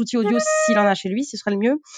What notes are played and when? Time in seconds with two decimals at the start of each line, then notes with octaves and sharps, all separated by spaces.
0.23 G#4
0.34 D#5
0.45 D#5